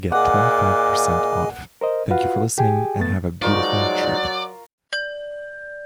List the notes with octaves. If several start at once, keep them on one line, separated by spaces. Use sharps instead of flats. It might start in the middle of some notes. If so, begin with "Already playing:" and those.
A#2 G#4 D#5 F#5 G#5 D6
A#4 C5 D#5
F4 F#4 B4 F5 F#5
G4 G#4 G5 G#5
A3 B3 A6
F3 F#3 G#3 D#4 F4 A#4 D5 C#6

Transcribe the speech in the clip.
get 25% off. Thank you for listening and have a beautiful trip.